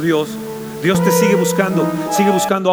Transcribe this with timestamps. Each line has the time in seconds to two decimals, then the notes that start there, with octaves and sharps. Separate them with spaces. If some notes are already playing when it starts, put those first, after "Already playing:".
0.21 A3
0.95 F3 A#4 B4
1.69 E3 D#4
2.10 D5 E5 G#5